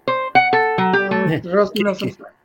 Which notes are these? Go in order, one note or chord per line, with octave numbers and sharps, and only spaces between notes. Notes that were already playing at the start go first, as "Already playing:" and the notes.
C5
F#5
A4
F#3
G4
A3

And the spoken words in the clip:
Mm, Rosy no se-